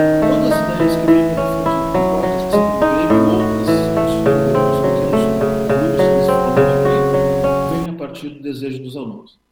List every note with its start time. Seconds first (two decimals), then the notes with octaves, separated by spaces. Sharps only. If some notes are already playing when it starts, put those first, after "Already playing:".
Already playing: D#3 C#4
0.22 A3
0.51 D#4
0.80 E3
1.08 E3
1.37 C#4
1.66 E4
1.94 F#3
2.23 F#3
2.53 G#3
2.82 D#4
3.10 A2
3.40 F#4
3.68 E3
3.97 A3
4.26 C#3
4.55 C4
4.84 F#3
5.13 A3
5.41 C#3
5.69 C#3
5.99 F#3
6.28 C4
6.57 C#3
6.85 F#4
7.14 F#3
7.44 C#4